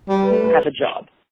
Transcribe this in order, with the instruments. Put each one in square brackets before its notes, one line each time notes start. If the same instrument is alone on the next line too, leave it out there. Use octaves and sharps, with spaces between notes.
[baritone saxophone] G3
[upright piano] B4
[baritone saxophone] A3
[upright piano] B4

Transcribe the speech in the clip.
have a job.